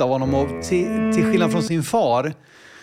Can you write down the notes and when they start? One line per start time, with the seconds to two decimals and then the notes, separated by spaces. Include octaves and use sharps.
0.22 E2
0.81 A3